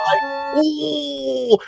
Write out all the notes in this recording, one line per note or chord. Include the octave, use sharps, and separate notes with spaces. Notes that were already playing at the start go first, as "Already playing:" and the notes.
Already playing: A5
C#4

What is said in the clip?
Like, ooh.